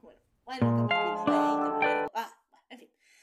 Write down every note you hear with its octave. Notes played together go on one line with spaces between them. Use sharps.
A#2 G#3
F3 G#3 F5
D3 D#3 F#3 D4
G4 A4
B4 D5 G5